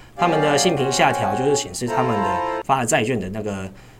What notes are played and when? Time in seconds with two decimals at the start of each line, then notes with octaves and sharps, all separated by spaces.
0.18 B2 F#3 C#4 G4 D5 F5
0.75 C4 C#4 F#4
1.88 E4 F4 A4 C5 A5 A#5